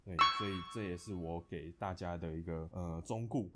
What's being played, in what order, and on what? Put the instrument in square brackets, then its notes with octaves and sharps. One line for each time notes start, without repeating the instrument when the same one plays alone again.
[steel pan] C#6 E6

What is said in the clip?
对，所以这也是我给大家的一个呃忠告。